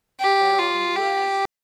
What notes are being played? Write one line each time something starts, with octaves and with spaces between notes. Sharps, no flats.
G4
F4
G4